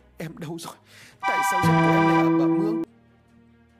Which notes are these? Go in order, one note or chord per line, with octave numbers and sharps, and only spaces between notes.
G5 B5 D6
E3